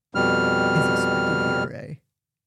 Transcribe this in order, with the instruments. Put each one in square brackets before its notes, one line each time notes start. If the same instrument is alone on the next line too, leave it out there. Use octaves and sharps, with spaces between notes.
[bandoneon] F2 B2 G3 F6